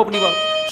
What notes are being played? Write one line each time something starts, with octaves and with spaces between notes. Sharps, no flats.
D#5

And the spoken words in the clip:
اپنی بات